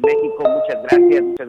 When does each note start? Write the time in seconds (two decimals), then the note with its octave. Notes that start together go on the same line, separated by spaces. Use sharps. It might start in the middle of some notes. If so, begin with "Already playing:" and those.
0.04 A4
0.45 D#5
0.92 F4